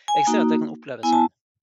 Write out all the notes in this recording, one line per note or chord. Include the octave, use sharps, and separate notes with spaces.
G#5
A#3 D#4 F#4
B3 E4 G#5
A5